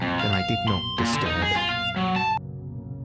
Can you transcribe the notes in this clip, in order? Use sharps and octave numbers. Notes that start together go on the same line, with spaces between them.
F2
F5
F5
C6
A#2
D3
D#4
G#4
F4
F5
F#3
A5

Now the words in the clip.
that I did not disturb.